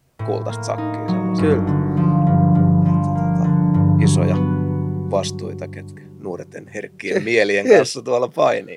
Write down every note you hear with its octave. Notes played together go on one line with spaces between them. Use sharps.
A2
A#3
D#4
F#3
G1
D3
F3
G2
G2
F3
A#3
D3
G2
F#3
B3